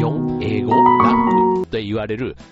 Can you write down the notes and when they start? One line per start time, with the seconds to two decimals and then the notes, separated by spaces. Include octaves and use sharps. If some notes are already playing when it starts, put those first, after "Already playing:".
Already playing: D#3
0.15 B2
0.44 B2
0.71 B2 A#5
0.86 B5
1.00 A#3 C#6
1.13 B5
1.27 F#3 A#5